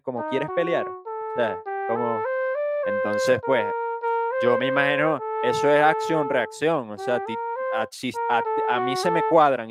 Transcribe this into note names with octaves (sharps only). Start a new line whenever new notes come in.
D#4
F#4
A4
G4
A4
C5
D5
C5
A#4
A#4
C5
C5
A4
G4
A#4
C5
A#4
A4
F#4
A4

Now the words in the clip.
como, ¿quieres pelear? O sea, como, entonces, pues, yo me imagino, eso es acción-reacción. O sea, a, a, mí se me cuadran